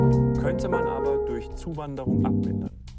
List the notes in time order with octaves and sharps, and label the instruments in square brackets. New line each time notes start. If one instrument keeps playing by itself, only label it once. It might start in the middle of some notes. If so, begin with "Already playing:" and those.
Already playing: [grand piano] C2 C3 G3 A#3 A#4
C5
A#4
G#4
G#1 G2 G3 A#3